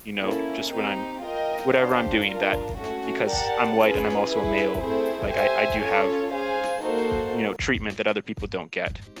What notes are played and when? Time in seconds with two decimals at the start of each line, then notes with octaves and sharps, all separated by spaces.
0.21 A#3 C#4 E4 A4
0.71 C4 D#4 G4
1.23 F4 A#4 D#5 G5
1.73 D4 G4 C5 F5
2.25 D4 F4 A#4
2.76 A3 C#4 F#4
3.26 G4 A#4 D5 F#5 A5
3.77 C#4 F4 G#4 B4
4.28 E4 G#4 B4
4.79 A3 C4 E4 G#4 C5
5.30 G4 C5 E5 G#5
5.81 C#4 F4 A4 C#5
6.32 G#4 C5 F5 G#5
6.83 A#3 D#4 F#4 A4 C5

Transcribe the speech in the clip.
You know, just when I'm whatever I'm doing, that because I'm white and I'm also a male, like I, I do have you know treatment that other people don't get,